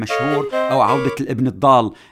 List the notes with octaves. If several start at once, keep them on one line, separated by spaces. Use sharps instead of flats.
A4 C#5 D#5 F5
G#4
C4 C5 D#5
A#4 C#5 B5 D6